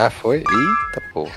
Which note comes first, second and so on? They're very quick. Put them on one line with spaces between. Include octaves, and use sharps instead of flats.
D6 G#6 C7 E6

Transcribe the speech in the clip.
Ah, foi? Eita, pô.